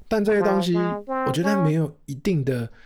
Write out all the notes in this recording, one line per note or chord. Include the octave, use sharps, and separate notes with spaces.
F3
G#3
C4
C#4